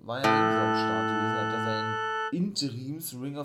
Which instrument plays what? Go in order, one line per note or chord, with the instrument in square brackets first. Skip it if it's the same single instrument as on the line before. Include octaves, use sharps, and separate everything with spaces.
[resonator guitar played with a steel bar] A2 [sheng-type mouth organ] A4 F#6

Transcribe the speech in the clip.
war ja ebenso am Start gewesen, hat ja seinen Interims-Ringer